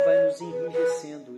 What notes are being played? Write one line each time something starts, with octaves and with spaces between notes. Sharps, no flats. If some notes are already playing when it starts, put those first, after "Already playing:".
Already playing: C#5
B4
B4